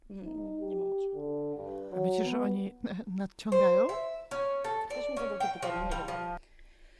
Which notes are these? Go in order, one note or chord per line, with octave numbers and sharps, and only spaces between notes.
D#4
G4
D3
G2
F#3
B3
C5
E5
C#4
A4
D5
C#4
G5
F3
G3
F3